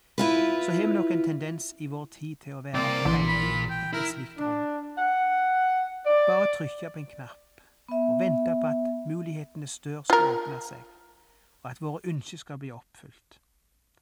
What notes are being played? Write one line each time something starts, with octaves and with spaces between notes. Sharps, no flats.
E4 F4 B4
C2 A#3 C4 D5
A#1 A#2 E3 C6
B5
G5
E4 A#4
D4
F#5
D5
B3 E5
F4 A#4